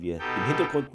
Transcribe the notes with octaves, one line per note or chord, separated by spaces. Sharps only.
B2 D#4 G4 A4 G5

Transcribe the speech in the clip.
wir im Hintergrund